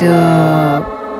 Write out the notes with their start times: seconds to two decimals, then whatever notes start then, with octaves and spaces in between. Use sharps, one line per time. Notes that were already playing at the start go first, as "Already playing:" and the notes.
Already playing: B2
0.11 E2 F5
0.41 E2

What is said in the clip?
uh,